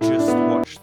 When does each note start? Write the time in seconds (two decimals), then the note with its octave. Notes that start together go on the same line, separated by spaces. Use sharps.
0.01 A2 E4
0.19 D4
0.28 B3
0.38 E4